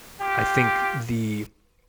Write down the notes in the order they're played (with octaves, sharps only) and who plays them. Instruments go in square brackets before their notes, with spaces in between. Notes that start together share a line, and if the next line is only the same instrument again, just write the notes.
[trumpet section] F4 G4